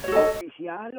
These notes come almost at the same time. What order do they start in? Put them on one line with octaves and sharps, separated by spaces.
C#5 F#4 A4 D#5